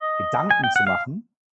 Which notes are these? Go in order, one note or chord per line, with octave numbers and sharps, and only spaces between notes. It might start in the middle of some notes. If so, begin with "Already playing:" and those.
Already playing: D#5
G#5
G5
F#5
F5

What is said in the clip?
Gedanken zu machen